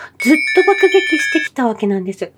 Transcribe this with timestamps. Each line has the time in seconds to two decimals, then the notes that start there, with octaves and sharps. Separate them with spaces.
0.20 C#7
0.34 D7
0.47 A6
0.59 A6
0.78 A6
0.92 G7
1.07 D7
1.19 G#6
1.32 E7